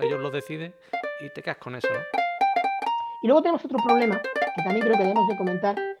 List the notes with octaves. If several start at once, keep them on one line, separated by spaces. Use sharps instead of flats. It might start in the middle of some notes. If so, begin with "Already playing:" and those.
A#4
C5
F5
D5
C5
D5
G5
F5
G5
F5
G5
G5
A#5
A#5
G5
F5
D5
C5
D5
F5
G5
G5
F5
D5
G5
G5
A#5
G5
D5
G4